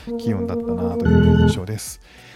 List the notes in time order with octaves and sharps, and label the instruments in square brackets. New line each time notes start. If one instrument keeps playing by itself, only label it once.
[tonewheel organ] A#3
E2 B2 G#3 A4 F#6